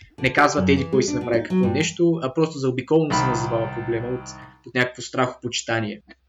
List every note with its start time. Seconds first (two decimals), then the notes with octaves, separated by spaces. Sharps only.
0.18 D3
0.37 G4
0.57 F#2
0.77 E3
0.93 G#3
1.08 D4
1.21 B2
1.33 D#4
1.50 F#3
1.63 G2
3.10 C2 D#3 B5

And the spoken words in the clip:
не казват еди кой си направи какво нещо, а просто заобиколно се назовава проблема от, от някакво страхопочитание.